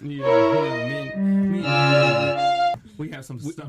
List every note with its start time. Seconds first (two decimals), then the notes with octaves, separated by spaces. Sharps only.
0.22 E4 A#4 C#5
0.65 D#5
1.12 G3
1.62 C#3 F4 D5 G#5 E6 F6
2.39 F5